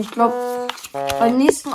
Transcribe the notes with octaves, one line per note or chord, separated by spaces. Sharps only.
B3
C#3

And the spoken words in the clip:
Ich glaube, beim nächsten